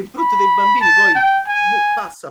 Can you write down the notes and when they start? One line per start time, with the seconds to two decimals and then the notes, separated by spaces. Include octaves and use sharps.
0.18 B5
0.81 A5
1.15 G5
1.48 G#5